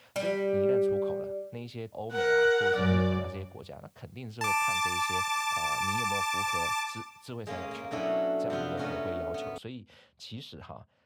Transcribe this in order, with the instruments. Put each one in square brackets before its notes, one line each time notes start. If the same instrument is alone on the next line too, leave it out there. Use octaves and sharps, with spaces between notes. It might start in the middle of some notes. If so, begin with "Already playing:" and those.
[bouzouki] G3
[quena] A#4 [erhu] F#5
[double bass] F#2 F#3 [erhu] D5
[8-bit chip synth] A5 D6
[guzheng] G#3 A#3 C#4
A#3
B2 F#3 A3 C#4 D4 E4
C3 F3 B3 F4
A3 B3 C#4 F#4 A#4
B3